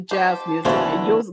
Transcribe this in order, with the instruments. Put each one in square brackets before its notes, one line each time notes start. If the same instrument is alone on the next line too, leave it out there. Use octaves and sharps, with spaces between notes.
[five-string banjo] G4 C5 [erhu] A5
[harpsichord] B1 C5 F5 [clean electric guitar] E2 D3 [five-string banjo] E3 E4 C#5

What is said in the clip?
jazz music, and you'll